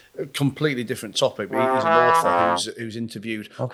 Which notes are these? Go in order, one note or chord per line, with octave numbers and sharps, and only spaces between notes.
C3
E3
F2